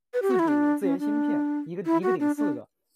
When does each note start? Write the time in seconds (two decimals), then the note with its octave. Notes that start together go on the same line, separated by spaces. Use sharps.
0.14 B4
0.22 G4
0.31 F#4
0.39 E4
0.48 D4
0.82 C#4
0.99 D4
1.86 E4
2.03 F#4
2.20 D4
2.37 D4